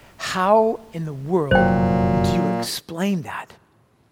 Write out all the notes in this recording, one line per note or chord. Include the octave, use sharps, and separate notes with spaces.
F1 F#2 A#2 D#3 F#3 C5 G5